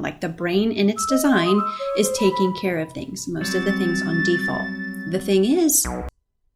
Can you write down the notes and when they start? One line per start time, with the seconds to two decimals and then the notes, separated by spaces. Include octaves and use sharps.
0.97 E6
1.10 D#5
1.32 C6
1.45 D#6
1.58 E6
1.79 C#5
2.03 C5
2.18 B5
2.31 B5
3.41 F#3 G3 C4 A6
5.85 B1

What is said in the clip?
Like the brain in its design is taking care of things, most of the things on default. The thing is,